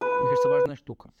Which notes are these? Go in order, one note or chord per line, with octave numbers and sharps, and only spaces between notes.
B4